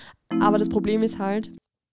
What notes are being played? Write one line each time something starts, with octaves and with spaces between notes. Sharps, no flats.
F3 A3 C4 E4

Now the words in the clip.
Aber das Problem ist halt,